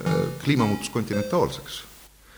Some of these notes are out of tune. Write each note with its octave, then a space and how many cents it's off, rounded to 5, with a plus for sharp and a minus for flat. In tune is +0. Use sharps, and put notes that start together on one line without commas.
E3 +15
C#4 -10
C5 -20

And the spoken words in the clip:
kliima muutus kontinentaalseks.